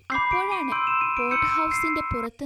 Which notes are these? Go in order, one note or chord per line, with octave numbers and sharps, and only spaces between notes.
B5 D6 G6 C7
D7
D#7
C6 E6 G6 D7
E7
D#7
D7
C6 E6 G6 C#7
C7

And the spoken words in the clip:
അപ്പോഴാണ് ബോട്ട് ഹൗസിന്റെ പുറത്തു